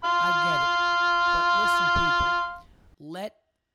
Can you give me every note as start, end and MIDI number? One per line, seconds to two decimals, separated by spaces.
0.04 2.58 77
0.04 2.58 84